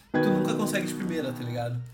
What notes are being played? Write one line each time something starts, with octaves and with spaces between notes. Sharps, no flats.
B2 D#3 B4 G5 G#6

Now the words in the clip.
tu nunca consegue de primeira, tá ligado?